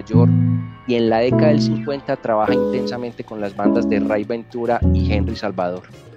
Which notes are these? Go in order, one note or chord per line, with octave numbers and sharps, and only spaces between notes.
A2 E3 B3
B2 A3 E4
G#3 D4 G#4 B4
G#3 C#4 E4
E2 B2 F#3 C#4